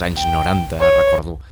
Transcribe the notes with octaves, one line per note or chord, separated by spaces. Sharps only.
G5
C#5